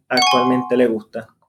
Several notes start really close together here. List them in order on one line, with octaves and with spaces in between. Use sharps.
F#5 C#6 G#5 C6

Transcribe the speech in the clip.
actualmente le gusta?